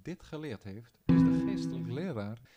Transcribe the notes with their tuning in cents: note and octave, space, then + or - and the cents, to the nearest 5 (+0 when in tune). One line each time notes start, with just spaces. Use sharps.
E3 +0 C4 +0